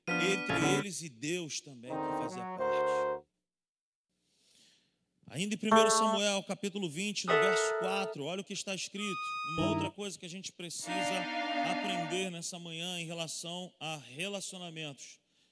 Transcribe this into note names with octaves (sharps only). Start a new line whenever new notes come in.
F3 B3 D4 F6 B6 D#7
A#1 C#3 F3 A4 F5 G#5
D3 G3 B3 C#4 F#5
E2 D3 D#3 C4 D#4
F#3
D2 F#4 A#4 C5
A3
A4 A#4 E5 F#5 D#6 E6
D#6
G2 D#3 E4 A#5
B3 D4 D#4 F5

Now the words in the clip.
entre eles e Deus também, que fazia parte. Ainda em 1 Samuel, capítulo 20, no verso 4, olha o que está escrito. Uma outra coisa que a gente precisa aprender nessa manhã em relação a relacionamentos.